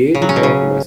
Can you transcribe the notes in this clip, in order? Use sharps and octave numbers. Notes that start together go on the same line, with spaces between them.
C#3
F#3
C#4
B2
C#3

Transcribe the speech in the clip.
ele próprio mais